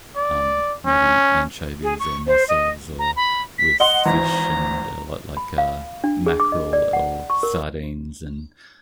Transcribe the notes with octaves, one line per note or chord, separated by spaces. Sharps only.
D5
C#4
G#4
C#6
C5
D#5
A#5
B5
B6
D#5 F#5 C6 G7
G#1 E3 A#5
B5
F5
D4
G#4
D6
D#5
D5
F#5
C#6
A#4